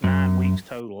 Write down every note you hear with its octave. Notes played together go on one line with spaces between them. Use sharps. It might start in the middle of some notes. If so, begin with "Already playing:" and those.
F#2